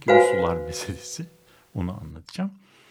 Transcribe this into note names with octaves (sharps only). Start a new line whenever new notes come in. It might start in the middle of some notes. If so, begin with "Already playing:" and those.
F#4 B4 C5 F5 G#5